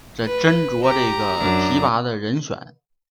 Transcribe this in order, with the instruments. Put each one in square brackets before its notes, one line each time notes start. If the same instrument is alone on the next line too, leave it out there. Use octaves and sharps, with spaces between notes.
[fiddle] B4
[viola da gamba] G4 [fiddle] A#5
[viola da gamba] F#2 D4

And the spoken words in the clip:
这斟酌这个提拔的人选，